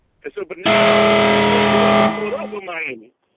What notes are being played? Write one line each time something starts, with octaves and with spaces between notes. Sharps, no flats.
G#3 E4